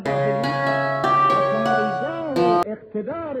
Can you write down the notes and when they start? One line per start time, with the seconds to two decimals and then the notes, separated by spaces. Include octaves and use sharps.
0.06 C#3
0.44 C#4
0.67 E5
1.04 G4
1.30 C#5
1.66 F#5
2.36 F3